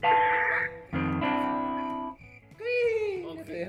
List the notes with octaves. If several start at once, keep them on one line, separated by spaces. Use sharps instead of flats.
B4 F5 A5
F2 D#3 C4
C4 D4 E4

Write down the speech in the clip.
Depan nggak sumpit. Wih, gitu